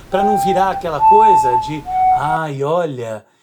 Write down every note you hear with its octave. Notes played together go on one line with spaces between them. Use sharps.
G5
A5
F#5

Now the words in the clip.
Para não virar aquela coisa de, ai, olha,